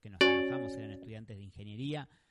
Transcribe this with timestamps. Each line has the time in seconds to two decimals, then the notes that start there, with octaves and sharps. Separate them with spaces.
0.21 C#4 F#4 C#5 D5